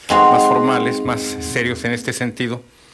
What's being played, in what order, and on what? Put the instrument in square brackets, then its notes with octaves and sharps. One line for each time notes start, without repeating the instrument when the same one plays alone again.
[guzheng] G#3 C4 D#4 F#4 F5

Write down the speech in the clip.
más formales, más serios en este sentido,